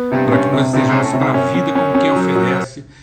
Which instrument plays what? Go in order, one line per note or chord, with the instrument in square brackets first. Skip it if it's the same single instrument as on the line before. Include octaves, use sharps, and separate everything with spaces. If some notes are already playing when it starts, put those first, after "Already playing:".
Already playing: [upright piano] B3
[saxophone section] G2 [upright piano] C3
[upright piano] C#4
C3
[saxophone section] G2 [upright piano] C3
[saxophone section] G#2 [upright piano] C#4
[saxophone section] A2
[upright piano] C3
[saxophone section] G#2
[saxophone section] F#2 [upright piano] C#4
[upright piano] C#4
C#4
C#4
F#3
F#3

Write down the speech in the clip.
para que nós estejamos para a vida como quem oferece